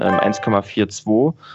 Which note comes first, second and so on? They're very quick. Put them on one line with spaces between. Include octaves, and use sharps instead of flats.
G5 C5 D5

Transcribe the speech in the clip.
ähm, 1,42,